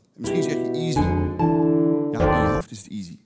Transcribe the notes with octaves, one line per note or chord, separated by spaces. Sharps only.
B2 E4 G4
G#1 F2 D3 G#5
D3 E3 A5
G#1 D#2 D#3 A4 C5 D5